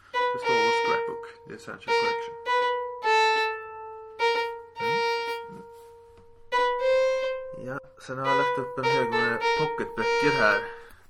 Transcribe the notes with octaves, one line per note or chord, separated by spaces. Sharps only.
B4
A#4
A#4
B4
A4
A#4
A#4
B4
C5
B4
A#4
A4
A#4
A#4